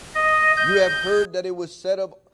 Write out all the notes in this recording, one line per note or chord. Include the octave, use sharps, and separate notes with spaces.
D#5
G6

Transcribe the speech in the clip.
You have heard that it was said of